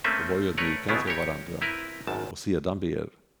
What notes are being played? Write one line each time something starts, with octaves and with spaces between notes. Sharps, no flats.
A3 A#3 C4 C#4 B4 E5
A3 A#4 B4 C#5 D5
B1 C#3 A3 B3 E4 F4
G4 A#4 C#5
C4 E4 A#4 B4
G#1 F#2 A5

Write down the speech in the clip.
och vara ödmjuka inför varandra och sedan ber,